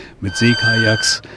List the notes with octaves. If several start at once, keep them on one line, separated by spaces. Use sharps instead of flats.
G6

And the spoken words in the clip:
mit Seekajaks